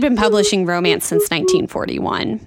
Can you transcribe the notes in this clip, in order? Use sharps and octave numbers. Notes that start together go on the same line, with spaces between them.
A#4
G#4
G#4
G#4
F#4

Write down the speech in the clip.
been publishing romance since 1941.